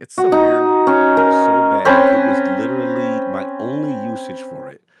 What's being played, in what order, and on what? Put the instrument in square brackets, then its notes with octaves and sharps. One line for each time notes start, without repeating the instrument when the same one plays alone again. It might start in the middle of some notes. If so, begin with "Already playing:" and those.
[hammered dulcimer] F#4
D#4
C#4
A#4
[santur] C4 C#4 B4 A#5